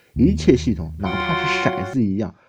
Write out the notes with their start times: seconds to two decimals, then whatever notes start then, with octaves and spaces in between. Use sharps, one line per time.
0.16 D#2
1.05 F#3 F4 F#5 G5 C6